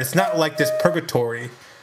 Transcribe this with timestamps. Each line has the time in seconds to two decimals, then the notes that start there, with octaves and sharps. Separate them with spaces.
0.18 F5
0.28 D#5
0.56 D#5